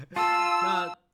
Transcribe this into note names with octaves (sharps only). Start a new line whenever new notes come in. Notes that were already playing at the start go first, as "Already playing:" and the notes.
F4 A5 E6